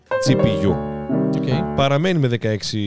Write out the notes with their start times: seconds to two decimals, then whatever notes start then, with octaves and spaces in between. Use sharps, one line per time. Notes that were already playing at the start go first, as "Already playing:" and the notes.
0.11 C5
0.26 D#3 G3
0.39 C#5
0.67 D2
1.09 C3 D#3 G3
1.51 D2